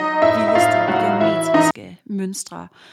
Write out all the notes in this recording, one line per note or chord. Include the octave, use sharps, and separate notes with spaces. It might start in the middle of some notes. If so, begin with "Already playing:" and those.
Already playing: F#3 D#4 D#5
A2 E4 E5
E5
A2 F4 F5
F#3 F#4 F#5
E3 E4 E5
E3 D#4 D#5